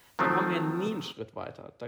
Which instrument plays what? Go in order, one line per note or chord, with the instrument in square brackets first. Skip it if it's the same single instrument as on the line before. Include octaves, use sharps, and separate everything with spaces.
[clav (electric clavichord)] D#3 F3 F#3 A3 C4